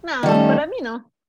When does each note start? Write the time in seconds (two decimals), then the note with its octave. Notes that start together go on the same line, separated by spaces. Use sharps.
0.23 D#3
0.26 G3
0.29 A4
0.31 A3
0.34 C#4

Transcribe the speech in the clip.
No, para mí no.